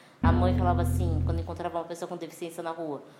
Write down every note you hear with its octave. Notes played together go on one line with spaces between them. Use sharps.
F1 F2 B3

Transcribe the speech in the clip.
a mãe falava assim, quando encontrava uma pessoa com deficiência na rua,